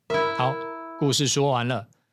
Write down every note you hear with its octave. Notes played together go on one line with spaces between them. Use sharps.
E4 A#4 E5